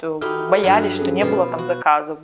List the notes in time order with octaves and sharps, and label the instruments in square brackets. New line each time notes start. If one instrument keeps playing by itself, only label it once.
[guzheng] D#4 E4 G4 [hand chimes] F#4 A4 F6
[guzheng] G2 F#3
[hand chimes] C#4 G#4 A4
[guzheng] B2 F3 [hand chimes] B4
[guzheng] F#4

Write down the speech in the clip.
э, боялись, что не было там заказов,